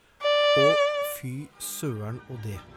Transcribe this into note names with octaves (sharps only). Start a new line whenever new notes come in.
D5